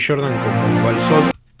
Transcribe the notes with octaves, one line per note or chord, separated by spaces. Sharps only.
A#2 F3 C4
D4
A#2 F3 C4